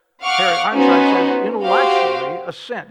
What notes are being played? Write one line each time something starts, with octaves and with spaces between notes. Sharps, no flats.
F5 F#5 C#6 D6 F6
B3 C#4 D#4 F#4 B4 C5
F#4 G4 C5 F5